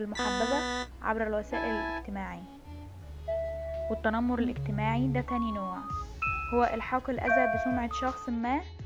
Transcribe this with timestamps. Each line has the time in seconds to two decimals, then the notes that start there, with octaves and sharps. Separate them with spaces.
0.15 B3 A6 B6
1.52 E4 G#5 A5
3.28 E5
4.39 B3
4.56 C#3
5.28 C#6
5.76 D#6
6.22 E6 D#7 E7
7.26 E5 F5 C#6 G6 D7
7.91 D#6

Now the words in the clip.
المحببة عبر الوسائل الاجتماعية والتنمر الاجتماعي ده تاني نوع. هو إلحاق الأذى بسمعة شخص ما